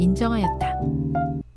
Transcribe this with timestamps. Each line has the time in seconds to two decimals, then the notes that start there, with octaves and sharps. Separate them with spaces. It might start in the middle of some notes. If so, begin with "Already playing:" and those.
Already playing: C2 C3 D#3
0.44 A5
0.61 F#5
0.79 D#2 C#3
1.15 F5